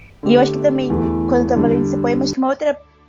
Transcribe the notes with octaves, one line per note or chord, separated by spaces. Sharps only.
D3 A3 G4
E2 E3 A3
D3 G3 D4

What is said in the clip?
E eu acho que também, quando eu tava lendo esse poema, acho que uma outra